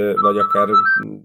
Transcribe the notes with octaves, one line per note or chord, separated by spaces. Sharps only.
E6
D6
E6
E6
D6
E6
G6